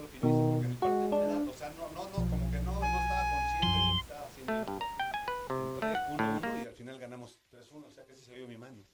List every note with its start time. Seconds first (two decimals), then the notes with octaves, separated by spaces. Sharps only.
0.23 B2 D#3
0.82 G#3 F#4
1.12 D4
2.18 B1 F3
2.81 G#5
3.63 F#2 F3 C6
4.48 A3
4.68 G2
4.81 A#5
5.00 G5
5.14 G#5
5.28 B4
5.50 C3
5.82 A3
5.95 F#5
6.19 A2
6.43 A#3